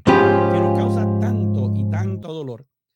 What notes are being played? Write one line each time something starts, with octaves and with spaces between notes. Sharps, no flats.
G#2 F3 C#4 F4 G4 B5